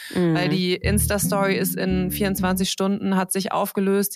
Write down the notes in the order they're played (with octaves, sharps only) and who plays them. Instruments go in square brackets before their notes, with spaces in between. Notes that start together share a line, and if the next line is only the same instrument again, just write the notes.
[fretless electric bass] D#2 A#2 D#3
E3 F#3 B3 C4
D2 D4
F1 E2 F#3 G3